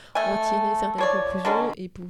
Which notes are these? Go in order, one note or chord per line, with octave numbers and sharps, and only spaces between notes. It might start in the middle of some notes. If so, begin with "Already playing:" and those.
A3 G#5
F3 C#5 D5
D3 F#3 G#3 C#4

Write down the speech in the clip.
en tirer certaines conclusions et,